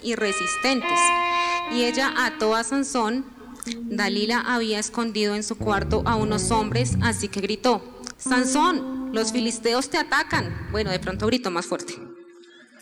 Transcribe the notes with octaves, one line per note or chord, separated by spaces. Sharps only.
D#5
F4
D#4
A#3
A2
D2
F2
G1
C3
F#3
A1
C4
B2
F#2
C4
A3
G#2 B2 E3 F3
E2
D#2 A2
D#3 F3 A#3
C2 G#3
G#2